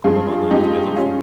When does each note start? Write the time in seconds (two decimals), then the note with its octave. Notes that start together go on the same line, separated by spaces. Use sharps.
0.04 G2 F3 G#3 F4 G#4
0.50 G2 F3 G#3 D#4 G4
0.96 G3 C#4 F4